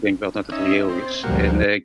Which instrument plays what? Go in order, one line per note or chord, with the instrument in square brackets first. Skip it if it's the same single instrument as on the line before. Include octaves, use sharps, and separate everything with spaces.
[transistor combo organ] C#4 D#4 E5
C4
[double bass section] D2 F3 G3 [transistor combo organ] A#3 F#4 G4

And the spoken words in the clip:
denk wel dat het reëel is. En ik